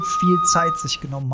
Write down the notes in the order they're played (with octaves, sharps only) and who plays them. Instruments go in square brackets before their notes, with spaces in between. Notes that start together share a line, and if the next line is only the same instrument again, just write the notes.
[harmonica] D#6